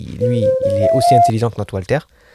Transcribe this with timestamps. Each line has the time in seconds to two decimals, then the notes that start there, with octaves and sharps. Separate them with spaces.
0.21 B4
0.41 C5
0.62 C#5
0.82 E5
1.02 F5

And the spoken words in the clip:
lui, il est aussi intelligent que notre Walter,